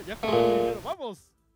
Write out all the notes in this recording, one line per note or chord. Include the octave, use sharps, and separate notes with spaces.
A#2 G#3 A3